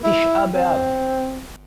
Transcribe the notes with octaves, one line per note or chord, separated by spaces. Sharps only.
E4
C4